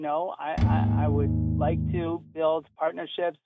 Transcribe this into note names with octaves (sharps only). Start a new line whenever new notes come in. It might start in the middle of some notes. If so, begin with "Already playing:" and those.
D#2 G#2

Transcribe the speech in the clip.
know, I, I, I, would like to build partnerships